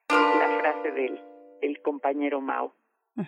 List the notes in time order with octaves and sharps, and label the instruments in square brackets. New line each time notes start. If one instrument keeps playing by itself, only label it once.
[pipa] D4 F4 A#4 B4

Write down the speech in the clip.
la frase del, del compañero Mao.